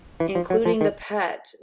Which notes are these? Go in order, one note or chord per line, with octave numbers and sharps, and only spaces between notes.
E3
F3
F#3
F3
D#3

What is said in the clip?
including the pet.